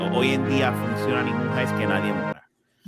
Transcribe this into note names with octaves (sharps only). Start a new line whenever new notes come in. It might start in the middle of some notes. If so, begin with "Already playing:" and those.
Already playing: G#2 F3 G#3 F4
G#2 D#3 G#3 G#4
C5
G#2 D#3 G#3 A#4
C5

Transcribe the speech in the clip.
Hoy en día funciona ningún heist que nadie muera.